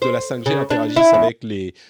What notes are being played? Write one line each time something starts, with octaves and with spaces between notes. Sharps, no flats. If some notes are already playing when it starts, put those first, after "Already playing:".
C5
C#3
D4
E4
E2